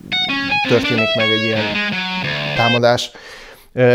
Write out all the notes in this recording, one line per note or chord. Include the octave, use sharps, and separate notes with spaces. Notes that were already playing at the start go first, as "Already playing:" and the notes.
F#5
C#4
G#5
C3
D4
E5
C#5
G#2
G#3
F#3
D2
C5